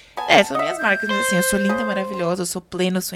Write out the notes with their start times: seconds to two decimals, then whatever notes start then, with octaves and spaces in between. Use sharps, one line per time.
0.17 B3 G#5 A5
0.55 D#5 E5 F#5
0.79 G6
1.10 C5
1.69 C#3 G#4
2.14 C6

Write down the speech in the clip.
é, são minhas marcas, mas assim, eu sou linda, maravilhosa, eu sou plena, eu sou